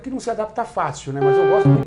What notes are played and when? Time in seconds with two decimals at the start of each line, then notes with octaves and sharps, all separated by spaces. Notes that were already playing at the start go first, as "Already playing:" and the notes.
1.21 G4
1.65 C#3